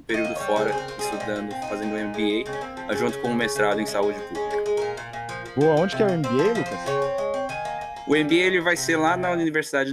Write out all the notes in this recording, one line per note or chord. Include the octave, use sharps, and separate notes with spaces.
D#3 D#5
A#3
G3 C#5
C#3 A#4
C4 G#4
A#4
C4
G3 G#4
D#4
A#2 F4
A#2
C4
D#4
C4
A#2 D#4
A#2
G#3
G#3
C#3 C4
C#4
A#3 C4
F3
C#3
C#3 C#4
C#3
C#3
C#3
G#3
G#3
G#3
C4
G#3 C#4
G#3
G#3
A#2 A#4
A#2
A#2
F3
F3
F3
F3
C3
A#3
C4 C5
F3
C5
F3
C5
C4
C#3 C#5
C4
G#3
C4
D#3 G#5
A#3
A#3
A#3
G3
G3
D#3
A#3
C3
C3
C3
G3